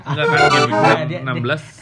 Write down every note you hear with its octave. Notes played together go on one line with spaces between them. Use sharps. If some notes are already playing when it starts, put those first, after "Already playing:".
A#4
E2 B2 D3 F5 F#5 F6
D3 G3 D6 E6 F#6
G#3 D#4
C4 C#4 E4 A4 G5 A5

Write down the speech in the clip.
Enggak kan game week 6, dia- 16